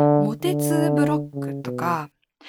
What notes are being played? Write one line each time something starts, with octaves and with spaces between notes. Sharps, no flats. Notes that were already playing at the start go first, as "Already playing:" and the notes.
Already playing: D3
D3
C#3
B2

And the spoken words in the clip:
モテツーブロックとか、